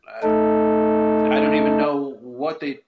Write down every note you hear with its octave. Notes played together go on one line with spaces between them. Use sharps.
A3 D#4 A4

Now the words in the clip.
Uh, I don't even know what they.